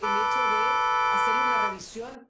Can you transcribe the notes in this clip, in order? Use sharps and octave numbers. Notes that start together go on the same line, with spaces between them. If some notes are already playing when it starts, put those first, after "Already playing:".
A4 B4 D6